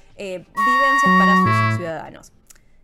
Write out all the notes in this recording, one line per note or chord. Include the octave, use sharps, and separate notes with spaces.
A#5 C#6
F#3
A2 E4